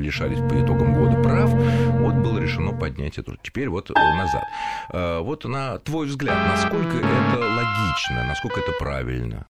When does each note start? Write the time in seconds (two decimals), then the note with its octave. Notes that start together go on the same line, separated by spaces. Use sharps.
0.16 F1 A#3
3.95 G#5 A5 G6
6.28 F#2 G#3 G4 E5 G5
6.73 E3
7.03 G#2 C#3 A3 A#3 C#4
7.41 F5 C6 E6
8.04 G5
8.50 B4